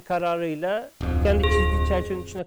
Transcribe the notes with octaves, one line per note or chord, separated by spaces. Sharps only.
D1 F2
G#4